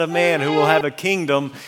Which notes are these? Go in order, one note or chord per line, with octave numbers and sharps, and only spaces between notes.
G4
G#4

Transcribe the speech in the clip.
of Man who will have a kingdom